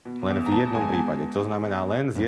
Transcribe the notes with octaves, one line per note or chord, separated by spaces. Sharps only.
B2
E2
A#5
E2 A5
G#3 G#5
G#5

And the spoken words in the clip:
len v jednom prípade. To znamená len z hm.